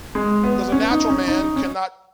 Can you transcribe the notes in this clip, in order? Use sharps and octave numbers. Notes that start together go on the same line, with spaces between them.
G#3
B3
C#4
D#4
C#4
D#4
C#4